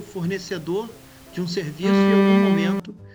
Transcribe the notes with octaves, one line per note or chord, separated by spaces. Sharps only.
G3